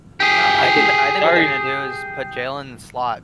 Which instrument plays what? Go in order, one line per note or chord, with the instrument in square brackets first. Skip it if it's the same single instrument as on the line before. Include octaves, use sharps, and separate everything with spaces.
[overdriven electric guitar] G4 G#4